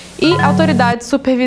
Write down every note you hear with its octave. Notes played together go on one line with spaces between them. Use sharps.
D3
G#2
F#3